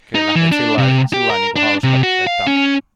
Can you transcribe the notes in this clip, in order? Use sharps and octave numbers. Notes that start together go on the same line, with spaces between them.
D#4
E3
D4
C3
G4
A#4
D4
C3
F#4
F5
C#4